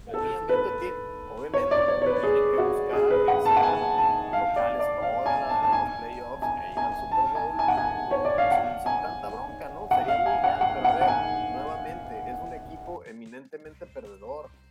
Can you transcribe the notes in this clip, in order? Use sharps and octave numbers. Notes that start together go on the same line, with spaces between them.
A4
B4
C#5
D5
C#5
C#5
B4
G#4
F#4
G#4
B4
F#5
A5
F#5
G#5
A5
F5
D5
D5
F5
G#5
A5
A5
G#5
G#5
G#5
A5
G#5
G#5
F#5
G#5
C#5
D5
F5
F#5
G#5
F#5
F5
G#5
F#5
F#5
F#5
F#5
G#5